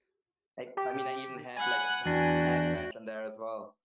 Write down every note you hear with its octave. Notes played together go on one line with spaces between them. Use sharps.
G4
F#5 G#5 B5
E2 D4 F#4 G5